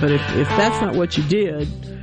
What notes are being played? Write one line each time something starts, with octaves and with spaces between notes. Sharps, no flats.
D3
A3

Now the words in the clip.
But if, if that's not what you did,